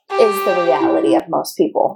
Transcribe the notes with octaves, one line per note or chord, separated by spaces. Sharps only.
G4
E4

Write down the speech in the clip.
is the reality of most people.